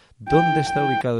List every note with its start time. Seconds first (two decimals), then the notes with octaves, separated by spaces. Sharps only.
0.29 G5
0.71 G5